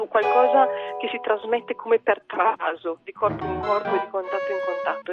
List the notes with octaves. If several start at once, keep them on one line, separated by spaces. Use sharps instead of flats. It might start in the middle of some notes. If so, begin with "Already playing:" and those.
G#4 B4 D5 F#5
D#2 A2
E2 D#3 F#4
G#3 C6 E6
F#3 G#3 A#3 G5 B5
C#5